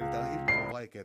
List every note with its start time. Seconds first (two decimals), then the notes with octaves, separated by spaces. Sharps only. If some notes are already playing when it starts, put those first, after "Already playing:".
Already playing: C#2
0.48 C7